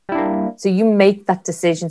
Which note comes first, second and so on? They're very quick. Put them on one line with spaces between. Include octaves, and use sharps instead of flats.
G3 E4 D4 A#3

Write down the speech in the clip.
So you make that decision.